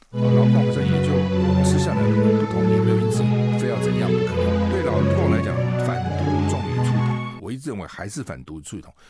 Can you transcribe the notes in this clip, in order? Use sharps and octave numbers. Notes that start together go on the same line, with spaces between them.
B2 G#3 B4
F#2 C#3 F#3
F2 C#3 F#3 A5
A2 G#3 B4
A4
A2 F#3
A4
B2 G#3 G#4
B2 F#3 G#4
A4
F2 F3 G#3 B4
F#2 C#3 F3 G#3 C#5
B2 F#3 D5
F#5
F#2 D3 G#3 G#5
A5
B2 G#3
C#6